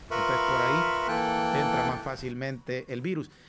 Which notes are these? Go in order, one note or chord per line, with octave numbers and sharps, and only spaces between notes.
F4 A#4 B4 E5 B5 C#6
E3 A#3 A4 G5 F#6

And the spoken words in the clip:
entonces por ahí entra más fácilmente el virus.